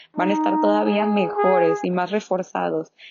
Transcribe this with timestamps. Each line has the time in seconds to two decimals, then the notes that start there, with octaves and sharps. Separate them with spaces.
0.17 D#4
0.85 G#4
1.37 G#4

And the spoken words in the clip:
van a estar todavía mejores y más reforzados.